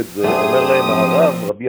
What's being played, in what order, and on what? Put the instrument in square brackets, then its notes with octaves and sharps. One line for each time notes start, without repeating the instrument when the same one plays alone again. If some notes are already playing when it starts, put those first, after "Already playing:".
[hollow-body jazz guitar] F#2 A3 [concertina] D4 G4 C5 [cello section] G#4 [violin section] D#6
[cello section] A2 F3 C4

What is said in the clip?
את זה, אומר להם הרב, רבי